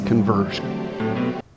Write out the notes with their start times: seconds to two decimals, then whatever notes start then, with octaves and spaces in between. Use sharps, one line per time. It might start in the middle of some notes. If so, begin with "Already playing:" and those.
Already playing: G2 C3 E3 G3
0.34 D3 F#3 A3 C4 G4
1.00 A2
1.16 B2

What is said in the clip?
Conversion.